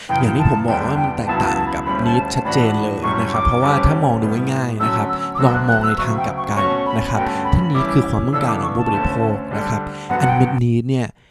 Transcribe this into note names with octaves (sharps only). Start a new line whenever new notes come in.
F#2 C#3 E3 G5
A5
E2 D3 G3 B3 D4 G5
G5
C#2 C#3 F#3 B3 E4 A5
A5
B5
D2 D3 G3 C#4 B5
A5
A5
A2 E3 A3 D4 F#4 B5
F#2 D3 G3 C#4 E4 C#6
D6
D2 D3 G3 C#4 G4
A2 G3 B3
D3 F#3 A3 C#4 E6
E6
D6
D2 D3 F#3 B3 F#4 E6
F#6
F#6
E6
D2 C#3 F#3 C#6
G5
C#6
B2 A3 C#4 F#4 C#5 C#6
B5
G2 D3 A3 C#4 F#4 G5
B5
E3 G3 C#4 E4 D6
C#3 E3 B3 D4 A4 E6
D6
C#6
A5
D2 D3 A3 C#4
D3 G3 D4 A4
G2 D3 F#3 B3 F#4 F#5
F#5
G5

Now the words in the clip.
อย่างที่ผมบอกว่ามันแตกต่างกับ need ชัดเจนเลยนะครับเพราะว่าถ้ามองดูง่ายๆนะครับ ลองมองในทางกลับกัน นะครับถ้า need คือความต้องการของผู้บริโภคนะครับ unmet need เนี่ย